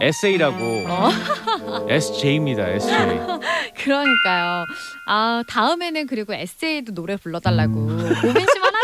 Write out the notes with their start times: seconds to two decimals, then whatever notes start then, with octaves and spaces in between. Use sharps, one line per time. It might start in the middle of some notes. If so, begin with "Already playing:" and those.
0.11 A#5
0.32 F#3
0.57 D7
0.84 F3
0.98 A3
1.57 G#2 A3
2.78 G#3 A#3 B3 F#4
4.05 F6 F#6 C7 D#7 F7
7.46 A2